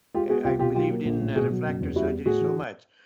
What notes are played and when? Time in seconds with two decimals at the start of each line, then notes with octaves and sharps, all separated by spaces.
0.14 G#3 F4 G4
0.30 B3 F#4 G#4
0.44 C2 F4 G4
0.59 B2 F4 G4
0.74 F#3 F4 G4
0.90 A#3
1.05 A#1
1.20 A2
1.36 B2 F#4 G#4
1.51 F#3
1.66 F#1
1.80 E2
1.95 G3 E4 F#4
2.11 B3
2.26 A2 F#4 G#4
2.41 E3